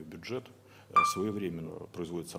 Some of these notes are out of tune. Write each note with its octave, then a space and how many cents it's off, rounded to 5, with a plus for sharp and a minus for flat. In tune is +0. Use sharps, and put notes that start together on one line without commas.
D6 +15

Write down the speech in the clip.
в бюджет. Э, своевременно производится